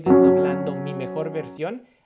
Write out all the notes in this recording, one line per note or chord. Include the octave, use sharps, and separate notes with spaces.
F#3 C#4